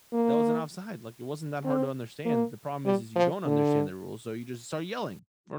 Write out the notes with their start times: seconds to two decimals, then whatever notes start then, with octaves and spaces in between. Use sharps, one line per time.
0.13 A#3
1.65 C4
2.25 A#3
2.86 G3
3.16 F3
3.46 D3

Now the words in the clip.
that was an offside. Like it wasn't that hard to understand. The problem is is you don't understand the rules, so you just start yelling for